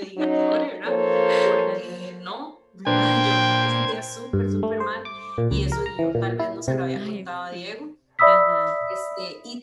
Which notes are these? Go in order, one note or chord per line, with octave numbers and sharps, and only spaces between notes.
F#3 C#4 D#4
F3 A#3 A4 C5 C#5
A#2 D4 B4 C5 G5 G#6
G2
A3
C5
D6
A#2
C#2
A#4
A#5
E3
A#2
E4
C3
D5 E5 B5 D#6 E6 B6